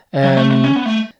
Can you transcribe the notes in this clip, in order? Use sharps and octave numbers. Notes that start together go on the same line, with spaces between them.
F#3
A3
A3
C#4
B3
A3